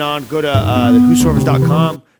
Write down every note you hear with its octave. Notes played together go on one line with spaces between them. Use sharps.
G#2
B3
D2
C3
E3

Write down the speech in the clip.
on. Go to uh, the whosoevers.com,